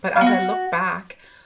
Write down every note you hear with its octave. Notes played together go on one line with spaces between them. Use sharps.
F5
B3
F#4